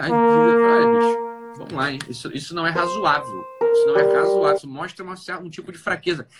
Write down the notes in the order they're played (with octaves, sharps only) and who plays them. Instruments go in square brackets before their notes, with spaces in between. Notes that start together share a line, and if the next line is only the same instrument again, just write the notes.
[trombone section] A#3
[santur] C5
A#4
G3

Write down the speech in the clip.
Aí eu falo, olha, bicho, vamos lá, hein? Isso, isso não é razoável. Isso não é razoável. Isso mostra uma, um tipo de fraqueza.